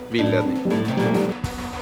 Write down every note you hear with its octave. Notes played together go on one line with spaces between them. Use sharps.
A2 D4
C4
G3
A2 A3
C3
A#2 G3
A3
G3